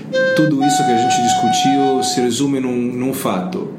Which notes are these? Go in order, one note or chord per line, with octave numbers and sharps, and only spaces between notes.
C5
F#5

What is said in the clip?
tudo isso que a gente discutiu se resume num, num fato.